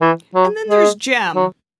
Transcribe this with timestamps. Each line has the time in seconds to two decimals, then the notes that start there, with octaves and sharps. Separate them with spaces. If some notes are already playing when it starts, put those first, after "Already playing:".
0.01 E3
0.35 F#3
0.68 G#3
1.35 F#3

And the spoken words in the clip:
yeah. And then there's Jem